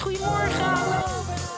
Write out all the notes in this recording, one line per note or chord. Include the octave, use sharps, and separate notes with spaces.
F2 C3 D#3 F5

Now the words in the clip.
Goedemorgen, hallo.